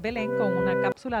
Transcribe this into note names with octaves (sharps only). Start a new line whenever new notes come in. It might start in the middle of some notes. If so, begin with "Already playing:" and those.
C3 G3 B4